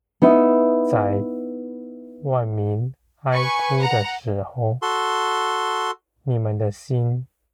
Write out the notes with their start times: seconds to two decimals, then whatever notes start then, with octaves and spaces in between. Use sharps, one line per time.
0.22 B3 D#4 E4
3.32 B4 G#5 C#6
3.82 F#5 A#5
4.82 F#4 A4 C6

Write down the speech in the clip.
在万民哀哭的时候，你们的心